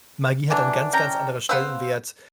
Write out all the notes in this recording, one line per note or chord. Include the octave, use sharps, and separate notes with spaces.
E3 F#3 D4
C#4 G5 A#5
B3 C4 B4 C5 F5 E6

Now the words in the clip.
Magie hat einen ganz, ganz anderen Stellenwert,